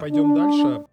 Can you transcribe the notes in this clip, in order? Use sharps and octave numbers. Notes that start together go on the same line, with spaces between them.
D4